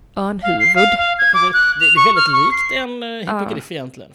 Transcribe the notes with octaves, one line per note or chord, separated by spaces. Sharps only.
F5
C7
F5
F5
G#6
D6
F#6
F7
C#6
F6
C#6
C7